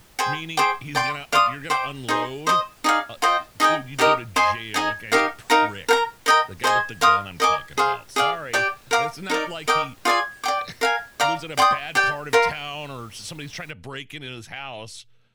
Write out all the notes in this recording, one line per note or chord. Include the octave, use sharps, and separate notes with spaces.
G#4 C5 G5
G#4 C5 G5 D6
D5 G5 C6
D5 F5 C6 D#6
C5 G5 D6
D#4 G#4 C5
C5 D#5 A#5 D#6
D#4 G#4 D5 F5
F4 C5 D#5 G5
D#4 G#4 D#5 G5
D#4 G4 A#4 D#5
C5 D#5 G#5 C6
D#4 G#4 D#5 G#5
D#4 G4 A#4 F5
D#4 A#4 F5 A#5
A#4 F5 A#5
A#4 D#5 G5 A#5
G#4 C5 D#5 G#5
A#4 F5 C6 D#6
A#4 D#5 G#5 D6
G#4 C5 F5
G#4 D5 F5
G4 D5 G5 D6
A#4 F5 A#5 D6
D#4 A#4 D5
A#4 D#5 G5 D6
F4 G#4 D5 G#5
D5 G5 D6
A#4 F5 G#5
D5 F5 A#5 D6
D5 G5 C6 D#6
G4 D5 G5
A#4 F5 C6